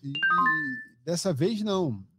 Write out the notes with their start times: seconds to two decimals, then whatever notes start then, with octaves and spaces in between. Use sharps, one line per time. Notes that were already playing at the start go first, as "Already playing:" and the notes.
0.15 F7
0.23 G6
0.30 D#6
0.38 C6
0.46 A6